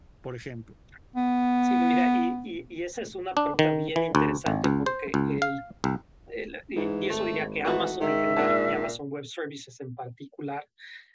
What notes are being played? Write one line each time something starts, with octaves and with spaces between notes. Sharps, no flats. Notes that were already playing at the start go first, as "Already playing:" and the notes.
B3
D4
D#3
E3
D2
G#1
C#2
C5
C#2
F5
C2
G#2 E3
G#1 A3
E3 A3 D#4 F#4
G#2 D#3 E5
A#2 D4 A5